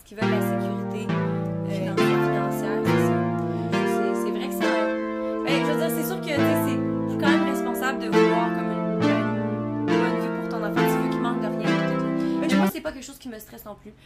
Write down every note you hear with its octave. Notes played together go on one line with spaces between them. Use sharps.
A#2 G3 A#3
A2 E3 G3
D3 A3 C4 F4 A4
A2 E3 A#3 F4
G3 A#3 F4
A3 E4 A4 C5
E3 A#3 E4 A#4
A2 E3 A3 C4 E4
G3 A#3 E4
F3 A3 E4 A4
A#2 A3 D4
F3 A3 E4 A#4
E3 A3 C4 F4 A4
E3 G3 C4 E4
G3